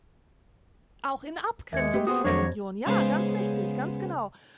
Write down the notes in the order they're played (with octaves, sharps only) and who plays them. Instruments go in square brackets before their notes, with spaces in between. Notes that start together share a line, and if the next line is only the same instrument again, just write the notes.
[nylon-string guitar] D#2 [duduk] G#3 [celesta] E5 G#6 C#7
[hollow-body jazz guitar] A3 [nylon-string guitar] G4
[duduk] B3 [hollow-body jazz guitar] F#4 G#4 C5 [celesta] D#6
[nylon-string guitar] F2 [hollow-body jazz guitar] D#3 F#3 D4 [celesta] C5 G#6 A#6 [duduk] C#5
[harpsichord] C#3 G#3 B3 C5 D6 D#6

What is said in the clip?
Auch in Abgrenzung zur Religion, ja, ganz richtig, ganz genau.